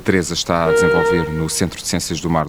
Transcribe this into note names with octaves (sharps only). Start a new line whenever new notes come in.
A#4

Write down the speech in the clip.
Teresa está a desenvolver no Centro de Ciências do Mar